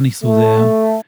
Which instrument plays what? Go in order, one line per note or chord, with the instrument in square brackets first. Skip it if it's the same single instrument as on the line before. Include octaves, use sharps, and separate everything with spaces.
[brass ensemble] A3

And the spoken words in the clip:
nicht so sehr